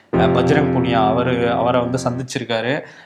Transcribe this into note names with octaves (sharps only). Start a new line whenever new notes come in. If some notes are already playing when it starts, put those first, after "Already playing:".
F2 C3 F3